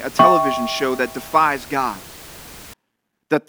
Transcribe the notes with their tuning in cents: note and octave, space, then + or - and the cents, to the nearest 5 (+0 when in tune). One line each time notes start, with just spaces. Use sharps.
E5 -30 G5 +0 C#6 +0